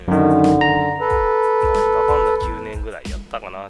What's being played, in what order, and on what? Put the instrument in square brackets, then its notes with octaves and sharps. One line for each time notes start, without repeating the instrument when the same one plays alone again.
[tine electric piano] F#2 D#3 [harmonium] D3
[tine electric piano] A#5
[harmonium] A4 B4